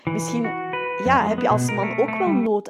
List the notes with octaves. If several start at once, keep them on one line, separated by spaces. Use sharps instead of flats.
E3
F#4
B4
F2
G#3
B3
B2
A#4
A3
A3
G3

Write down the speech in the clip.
Misschien ja, heb je als man ook wel nood